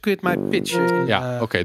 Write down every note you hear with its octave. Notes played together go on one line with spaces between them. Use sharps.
G1
F3 A#4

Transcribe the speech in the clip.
Kun je het mij pitchen? In, Ja, eh, oké.